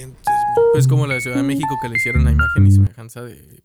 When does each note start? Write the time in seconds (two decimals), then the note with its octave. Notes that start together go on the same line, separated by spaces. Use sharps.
0.27 G#5
0.57 A#4
0.77 C3
1.11 C#7
1.35 C#4
1.63 A5
1.95 C7
2.15 D2
2.39 F6
2.58 G2